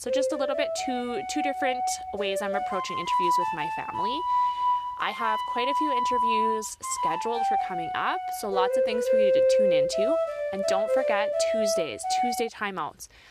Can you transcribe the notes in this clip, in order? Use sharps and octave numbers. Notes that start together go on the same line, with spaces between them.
C5
D5
E5
F#5
D5
D5
F#5
C6
C6
B5
B5
A5
A5
B5
C6
B5
B5
B5
C6
B5
B5
A5
G5
F#5
B4
C5
B4
C5
E5
D5
E5
C5
D5
E5
F#5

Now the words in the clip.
So just a little bit two two different ways I'm approaching interviews with my family. I have quite a few interviews scheduled for coming up, so lots of things for you to tune into. And don't forget Tuesdays, Tuesday timeouts.